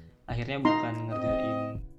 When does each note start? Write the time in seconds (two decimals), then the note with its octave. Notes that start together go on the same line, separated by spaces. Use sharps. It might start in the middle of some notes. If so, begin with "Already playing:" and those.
0.65 D#4 A#5 C6
1.12 C4 D#5